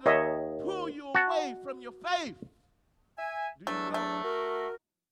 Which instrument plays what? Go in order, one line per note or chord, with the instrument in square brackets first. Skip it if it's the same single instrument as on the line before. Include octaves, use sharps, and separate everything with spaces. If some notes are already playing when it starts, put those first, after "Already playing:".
[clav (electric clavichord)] D#2 [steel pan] C#5 D#5 E5
[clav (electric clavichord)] F#4 A5
[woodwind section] E5 G#5
[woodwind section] E2 F#3 D4 [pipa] A3
[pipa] A3
[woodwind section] F#4 A#4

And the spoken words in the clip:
to pull you away from your faith, do you go?